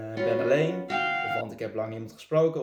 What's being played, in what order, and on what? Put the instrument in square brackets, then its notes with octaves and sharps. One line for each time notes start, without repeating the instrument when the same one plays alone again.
[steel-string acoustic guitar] B3 C#4 F4 [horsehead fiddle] F#4
[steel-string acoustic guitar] F#4 G5 [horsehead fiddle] F5